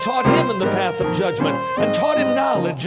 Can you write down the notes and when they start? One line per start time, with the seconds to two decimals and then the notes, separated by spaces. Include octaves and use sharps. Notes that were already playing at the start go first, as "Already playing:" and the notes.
Already playing: C5
0.24 C#2 C3 G3 A#3 F4
0.62 G#2 G3 A#3 D#4 A#4
1.00 F2 D#3 A#3
1.39 A#2 G3 C#4 C5
1.76 G#2 D#3 G#3 C4 D#5
2.15 G#2 G3 C4
2.55 C#3 F3 A#3 D#4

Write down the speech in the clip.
taught him in the path of judgment, and taught him knowledge,